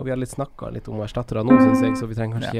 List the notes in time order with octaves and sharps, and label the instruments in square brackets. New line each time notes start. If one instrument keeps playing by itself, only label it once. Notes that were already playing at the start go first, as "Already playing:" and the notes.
[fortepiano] C4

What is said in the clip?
Og vi har litt snakka litt om erstattere nå, syns jeg, så vi trenger kanskje